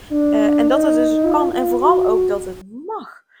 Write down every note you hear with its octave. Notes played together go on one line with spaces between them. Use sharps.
D4
D#4
F4
F4
F#4